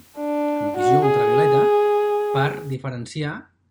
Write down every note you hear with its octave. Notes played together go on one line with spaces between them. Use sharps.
D4
F#4
G#4